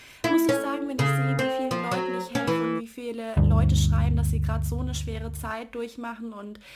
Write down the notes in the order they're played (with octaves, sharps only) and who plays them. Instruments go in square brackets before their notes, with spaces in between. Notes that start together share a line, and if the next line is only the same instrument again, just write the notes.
[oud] E4
C#4
C#3
C4
F3
F#3
C#4
E3
[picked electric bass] D2 G2